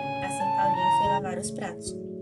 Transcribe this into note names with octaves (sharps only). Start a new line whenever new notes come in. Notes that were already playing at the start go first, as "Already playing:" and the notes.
Already playing: G#5
A5
A#5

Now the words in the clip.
Assim Paulinho foi lavar os pratos.